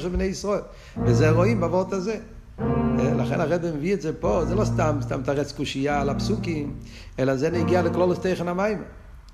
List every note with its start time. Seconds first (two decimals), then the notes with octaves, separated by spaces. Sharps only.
0.95 A#1 A#2 A#3
2.59 D2 C3 A#3
4.23 A#1 A#2 A#3
5.87 A#1 A#2 G3
7.51 G2 F3 A#3